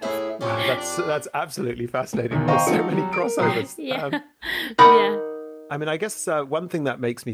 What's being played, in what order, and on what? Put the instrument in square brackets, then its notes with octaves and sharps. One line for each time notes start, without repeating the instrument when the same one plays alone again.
[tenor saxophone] A2 [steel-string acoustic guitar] E4 G#4 E5
[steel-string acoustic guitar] F2 G4 D5 [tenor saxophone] C#4
[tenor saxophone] D4
[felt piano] B1 E2 D3 D#3
C5 D#5 F5 G5 A#5 C#6
F3 D#4 F#4 A4 C#7
F#3 G3
A#4 D7
A#2 F#3 G5 A#5 D#6 C7
[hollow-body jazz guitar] D#4 A#4 D5 D#5 F#5 B5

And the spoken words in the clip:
of wow. That's that's absolutely fascinating. There's so many crossovers. yeah, um, yeah. I mean, I guess uh, one thing that makes me